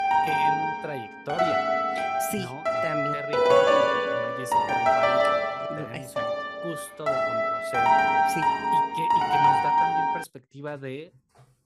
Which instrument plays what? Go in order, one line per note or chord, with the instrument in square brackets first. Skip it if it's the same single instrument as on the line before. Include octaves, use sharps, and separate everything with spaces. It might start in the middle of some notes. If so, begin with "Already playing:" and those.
Already playing: [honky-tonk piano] G5
A#5
G5
F#5
E5
F#5
G5
E5
B4
B4
C#5
D5
A#5
G5
E5
D5
D5
D5
E5
G5
A#5
G5
A#5
A#5
F#5
G5
A#5
G5